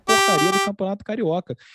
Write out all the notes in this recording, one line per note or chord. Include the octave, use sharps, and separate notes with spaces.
G4
G4
G4